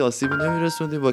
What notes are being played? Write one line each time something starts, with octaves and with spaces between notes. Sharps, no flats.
G6
F6
D#5
A#5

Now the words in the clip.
آسیبی نمیرسوندیم با